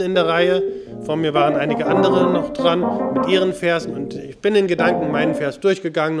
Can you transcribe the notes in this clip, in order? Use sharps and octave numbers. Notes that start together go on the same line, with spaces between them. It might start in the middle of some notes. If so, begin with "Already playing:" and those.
G#4
G4
A#2 G#3
F4
D4
D#4
A#3
C2 C3 G3 D4
D4
C4
C4
D4
C4
G#2 G3 A#3
C4
C4
D4
A#2 G3 A#3
F2 D3 G#3 A#3
C4
A#3
C4
D4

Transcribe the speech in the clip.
in der Reihe. Vor mir waren einige andere noch dran mit ihren Versen und ich bin in Gedanken meinen Vers durchgegangen